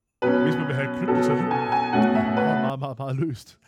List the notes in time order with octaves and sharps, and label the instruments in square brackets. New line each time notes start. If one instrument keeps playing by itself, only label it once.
[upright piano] B2 F#3 C#4 B4
B2 F#3 C#4 A4
A4
G#5
G#5
B2 A3 C#4 F#5
E5
B4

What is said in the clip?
Hvis man vil have knyttet det til julen, ja. meget, meget, meget, meget løst.